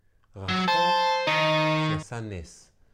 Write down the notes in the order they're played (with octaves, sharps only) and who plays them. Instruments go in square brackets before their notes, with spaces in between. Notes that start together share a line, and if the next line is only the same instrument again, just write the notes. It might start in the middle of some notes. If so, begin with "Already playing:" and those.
[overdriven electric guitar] F#3
[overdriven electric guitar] C5 [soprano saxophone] A5
[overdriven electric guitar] D#3 [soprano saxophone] D#4